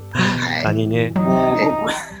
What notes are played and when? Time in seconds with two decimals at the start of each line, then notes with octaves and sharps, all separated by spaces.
0.15 B2
0.67 E3
1.16 F#3 D#4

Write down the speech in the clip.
はい。カニね。い。もう、ね